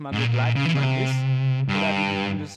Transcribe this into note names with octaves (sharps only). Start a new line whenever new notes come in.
G#2
A#2
C#3
E3
C#3
C3
G2